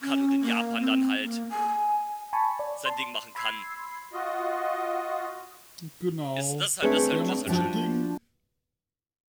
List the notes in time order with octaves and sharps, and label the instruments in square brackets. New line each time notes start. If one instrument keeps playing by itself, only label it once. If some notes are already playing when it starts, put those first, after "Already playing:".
[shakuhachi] C#4
A#3
C4
A#3
G#5
[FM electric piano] G#5 A5 B5 C#6
D5
A5 C6
B5 C6 E6 G#6 C7
[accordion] F4 F#4 D#5
[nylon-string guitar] A3 C4 D4 G#4 B4 C#5
F3 D4 F#4 G4